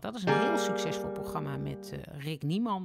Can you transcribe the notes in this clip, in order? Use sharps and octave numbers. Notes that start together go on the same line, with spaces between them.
G3 A#3 G#4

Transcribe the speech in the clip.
Dat is een heel succesvol programma met uh, Rick Nieman.